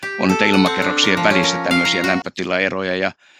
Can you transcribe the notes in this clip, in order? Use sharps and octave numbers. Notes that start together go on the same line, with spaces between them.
G4
A4
F#5
C4
D4
A#4
F3
C#4
A#4
F5
A#5
F#4